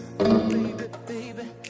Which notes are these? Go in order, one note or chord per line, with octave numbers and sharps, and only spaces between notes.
G2
A3
A2